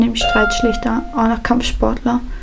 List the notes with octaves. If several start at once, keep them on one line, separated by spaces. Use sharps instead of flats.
F5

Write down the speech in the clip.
dem Streitschlichter auch noch Kampfsportler